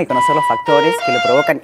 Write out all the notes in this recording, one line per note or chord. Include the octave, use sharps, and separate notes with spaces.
B5
A#4
F5